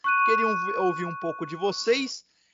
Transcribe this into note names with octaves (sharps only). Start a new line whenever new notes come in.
C#6 F#6 D#7